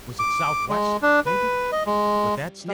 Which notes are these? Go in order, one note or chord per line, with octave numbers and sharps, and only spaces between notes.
D6
G#3
D4
B4
D#5
G#3